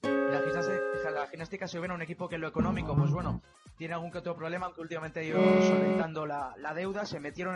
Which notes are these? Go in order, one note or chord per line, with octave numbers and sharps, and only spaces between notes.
C#4 G#4 C5 C#5
G1 G#3 A#3
G#1 D#3
C#3 E3 F3
A#1 A2
F#3 G#3